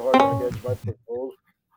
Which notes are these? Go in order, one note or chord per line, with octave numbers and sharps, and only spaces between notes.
C4
C#4